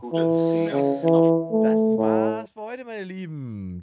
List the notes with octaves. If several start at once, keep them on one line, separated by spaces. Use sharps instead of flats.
E3
C#3
E3
A3
A2